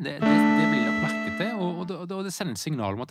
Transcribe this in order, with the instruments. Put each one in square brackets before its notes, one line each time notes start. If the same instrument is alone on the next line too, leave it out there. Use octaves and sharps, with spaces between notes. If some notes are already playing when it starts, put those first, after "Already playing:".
[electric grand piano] A3 D4 [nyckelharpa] E5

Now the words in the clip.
Det, det, det blir lagt merke til, og, og, og det sender signal om at